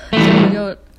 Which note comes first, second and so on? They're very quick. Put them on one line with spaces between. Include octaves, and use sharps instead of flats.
A3 E3 G3